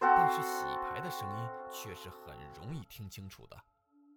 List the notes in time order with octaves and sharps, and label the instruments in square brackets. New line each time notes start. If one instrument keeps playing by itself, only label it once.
[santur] C4 F#4 A4 C5